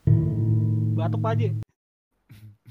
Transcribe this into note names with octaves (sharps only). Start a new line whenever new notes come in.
A2 D#3